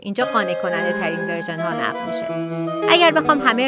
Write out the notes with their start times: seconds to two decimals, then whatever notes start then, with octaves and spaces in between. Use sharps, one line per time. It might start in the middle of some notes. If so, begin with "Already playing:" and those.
0.21 C#4 C5 D#5
0.70 G3 G#3 G#5
1.58 E4
1.71 A#3
1.94 B4
2.07 E4
2.29 E3
2.50 E3
2.67 D#5
2.82 G#4
2.94 G3
3.09 D#3
3.24 B3
3.39 G3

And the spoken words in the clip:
اینجا قانع کننده ترین ورژن ها نقل میشه. اگر بخوام همه